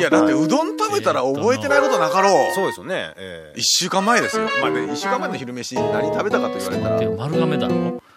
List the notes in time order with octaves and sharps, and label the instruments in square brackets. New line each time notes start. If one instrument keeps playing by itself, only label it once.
[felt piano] D#4 B4
[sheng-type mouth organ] G#4 A4 C6 [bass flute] C5
[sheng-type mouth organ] D#5 G5
[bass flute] F4 [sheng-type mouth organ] A#5
[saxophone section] D#5
C#5
A3
C#5
D#2
D3
G3
F#3
[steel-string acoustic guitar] D#2 A#2 A3 G#4 D#5 A#5
B3 C#5
F2 A2 A3
F#3 B3 F#4
F3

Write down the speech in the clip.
いや、だってうどん食べたら覚えてないことなかろう。そうですよね。ええ一週間前ですよ。まあね、一週間前の昼飯に何食べたかと言われたら待って。よ、丸亀だろ？